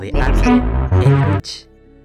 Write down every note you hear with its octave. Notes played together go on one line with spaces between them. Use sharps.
D1
F1
B3
A1
C2
F#2
C#3
G2